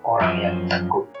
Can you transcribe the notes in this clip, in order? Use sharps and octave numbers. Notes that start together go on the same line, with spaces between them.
F#2 F3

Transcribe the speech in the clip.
orang yang teguh